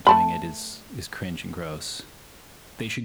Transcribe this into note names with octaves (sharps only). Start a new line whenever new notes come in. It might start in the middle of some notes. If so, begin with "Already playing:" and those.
A3 A5 B5